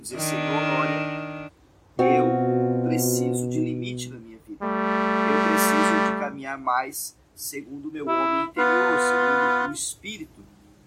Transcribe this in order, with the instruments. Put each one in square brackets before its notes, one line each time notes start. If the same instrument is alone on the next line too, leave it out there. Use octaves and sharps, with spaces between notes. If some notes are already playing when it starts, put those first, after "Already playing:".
[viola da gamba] D#3 D4
[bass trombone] B2 [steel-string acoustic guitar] C4 F4 F#4
[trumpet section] G3 A3
[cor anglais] E4
[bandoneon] B3 B4 [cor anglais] F4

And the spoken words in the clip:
dizer Senhor, olha, eu preciso de limite na minha vida. Eu preciso de caminhar mais segundo o meu homem interior, segundo o Espírito,